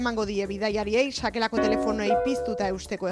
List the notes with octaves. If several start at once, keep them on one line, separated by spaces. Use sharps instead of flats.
C#4 F#4 B4 D#5
B4 F5